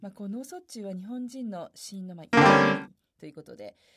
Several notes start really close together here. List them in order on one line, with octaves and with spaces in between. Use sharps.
A#3 D3 C4 G3 C#4